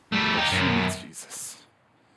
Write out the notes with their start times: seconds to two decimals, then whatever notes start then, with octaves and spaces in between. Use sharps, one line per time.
0.12 G3 A3
0.37 D#4 G4
0.52 F#2 B2